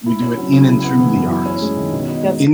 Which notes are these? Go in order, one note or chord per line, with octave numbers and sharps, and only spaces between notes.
E4
C#4
F#3
C#3
E4
B3
E3
F#2
E4
C#4
G#3
D#3
B2
D#4
G#3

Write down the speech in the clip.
we do it in and through the arts, that's in